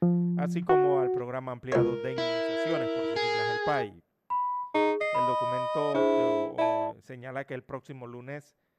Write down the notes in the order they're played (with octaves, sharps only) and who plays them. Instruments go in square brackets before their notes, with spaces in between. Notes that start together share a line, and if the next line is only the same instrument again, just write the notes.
[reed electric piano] F3
F#4
[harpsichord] C#2 C#5 [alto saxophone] A#4
[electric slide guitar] E4
G#4
[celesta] B5
[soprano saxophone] D#4 [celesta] G#4
[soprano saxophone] D#5 [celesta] C7
[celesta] B5
[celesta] D4 G#4 C5 [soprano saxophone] E4
[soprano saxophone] E4 [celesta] D5 A5